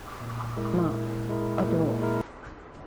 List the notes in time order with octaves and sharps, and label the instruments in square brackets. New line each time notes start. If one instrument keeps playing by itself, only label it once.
[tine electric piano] A#2
G#3 E4 A#4
A#2
G#3 E4 A#4
A#2
G#3 E4 A#4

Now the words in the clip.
まあ、あと、